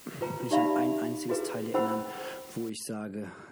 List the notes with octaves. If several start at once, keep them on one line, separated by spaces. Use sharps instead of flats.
F4 B4 A#5
D#4 G4 D5 E5 F5 B5
E4 F#4 G#4 B4
C#4 E4 C5 F#5 B5 E6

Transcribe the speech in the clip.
nicht an ein einziges Teil erinnern, wo ich sage,